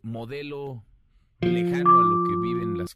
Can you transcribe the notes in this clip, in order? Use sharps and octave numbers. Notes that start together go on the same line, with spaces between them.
F3
D6